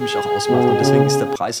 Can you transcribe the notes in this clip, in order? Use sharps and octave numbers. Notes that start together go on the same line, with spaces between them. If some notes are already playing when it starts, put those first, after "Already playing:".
Already playing: G#4
B2
C#3